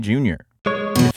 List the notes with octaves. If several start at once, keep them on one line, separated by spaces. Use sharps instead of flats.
G#3 C#5
B2 F#3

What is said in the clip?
Junior. If